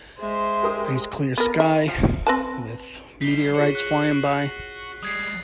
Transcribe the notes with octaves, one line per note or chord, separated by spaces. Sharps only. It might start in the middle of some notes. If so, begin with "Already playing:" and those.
G#3 C5 E5
G4 A#4 D#6
B3 A#4
E5
F3
C4 B4 A5
G3 D#4 B6 C7 G7
F4 F#4 G#4 C#5
F#6 B6 D#7
G3 G#3 D#6 G#6 C7